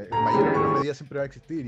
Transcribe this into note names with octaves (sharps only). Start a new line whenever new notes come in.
D2 A#5
B5
C#3 E3 G3
D2 C#6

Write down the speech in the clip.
En mayor o menor medida siempre va a existir.